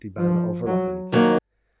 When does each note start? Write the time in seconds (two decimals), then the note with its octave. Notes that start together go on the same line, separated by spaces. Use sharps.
0.19 F3
0.65 F#3
1.12 F2 D#3 F#3 A#3 D#4